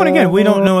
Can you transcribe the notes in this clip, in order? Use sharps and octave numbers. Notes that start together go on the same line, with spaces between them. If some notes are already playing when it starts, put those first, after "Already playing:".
Already playing: F#3
G3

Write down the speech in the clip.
and again, we don't know